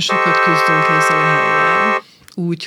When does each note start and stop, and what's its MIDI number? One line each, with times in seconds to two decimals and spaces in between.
0.09 1.97 67
0.09 1.97 69
0.09 1.97 72
0.09 1.97 75
0.09 1.97 85
0.09 1.97 88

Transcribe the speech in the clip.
sokat küzdünk ezzel a helyjel, úgy,